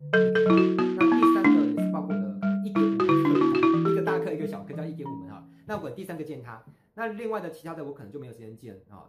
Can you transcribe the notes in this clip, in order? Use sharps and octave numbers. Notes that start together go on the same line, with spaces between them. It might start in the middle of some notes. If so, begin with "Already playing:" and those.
Already playing: D3
F#3 A4
A4
F#3 E4
F#4
B3 F#4
E4
B3
E4
A3 D4
F#3
G3
G3
G3 E4
F#4
D3 E4
D4
F#4
B3 E4
F#4
E4
E3
G4
C#4 A4
G3
E3
C#4